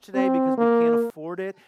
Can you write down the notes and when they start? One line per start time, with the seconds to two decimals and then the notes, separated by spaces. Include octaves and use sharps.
0.15 C4
0.58 A#3